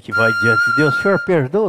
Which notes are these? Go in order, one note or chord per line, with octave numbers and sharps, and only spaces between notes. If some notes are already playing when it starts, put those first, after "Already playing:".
F6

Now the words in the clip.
que vai diante de Deus? Senhor, perdoa